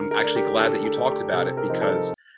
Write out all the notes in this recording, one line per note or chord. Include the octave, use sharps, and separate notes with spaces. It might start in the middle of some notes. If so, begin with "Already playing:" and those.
Already playing: D3 A#4
A#4
A3 D4
G4
D3 A4
A4
A3 D4
G4
C3 A4
A#4
F3 C4 D#4
A4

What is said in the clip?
I'm actually glad that you talked about it because